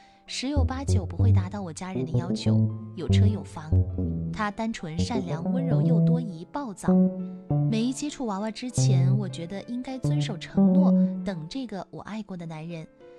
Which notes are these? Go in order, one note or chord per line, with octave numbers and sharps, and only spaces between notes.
E2
F#2
G2
B2
C3
B2
A2
A2
G2
F#2
F#2
E2
F#2
C3
D3
F#3
E3
D3
E3
F#3
D3
C3
D3
G3
F#3